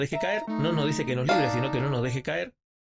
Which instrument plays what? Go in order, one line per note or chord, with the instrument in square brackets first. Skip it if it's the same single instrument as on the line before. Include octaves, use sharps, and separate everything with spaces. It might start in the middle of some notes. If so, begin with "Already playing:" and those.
[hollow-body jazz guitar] E5 [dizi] A#5
[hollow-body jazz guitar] A3 [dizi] D#4
[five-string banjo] D4 F5 [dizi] D#4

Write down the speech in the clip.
deje caer. No nos dice que nos libre, sino que no nos deje caer.